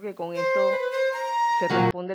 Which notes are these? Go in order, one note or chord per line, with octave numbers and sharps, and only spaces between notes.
C5
B4
C5
A#5
A#2 F#3 A#3